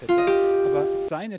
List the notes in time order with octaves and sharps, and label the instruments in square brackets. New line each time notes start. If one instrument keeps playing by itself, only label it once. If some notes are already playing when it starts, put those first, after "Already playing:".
[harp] F4
D#5
G4